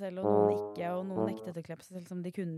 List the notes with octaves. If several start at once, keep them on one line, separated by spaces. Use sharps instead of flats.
G#2
A2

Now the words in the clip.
selv, og noen ikke, og noen nektet å kle på seg selv som de kunne,